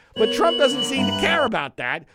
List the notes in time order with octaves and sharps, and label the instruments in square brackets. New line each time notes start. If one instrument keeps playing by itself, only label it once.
[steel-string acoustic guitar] B3 [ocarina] A#4 [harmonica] C#5 [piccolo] F#7
[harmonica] D3 A#3
[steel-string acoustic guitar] G2 A#5 [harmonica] B4 F#5 [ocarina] E5
[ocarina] E5